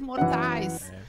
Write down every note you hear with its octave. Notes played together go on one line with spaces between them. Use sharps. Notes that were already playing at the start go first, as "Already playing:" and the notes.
F#2 E3 F#5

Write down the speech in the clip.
mortais.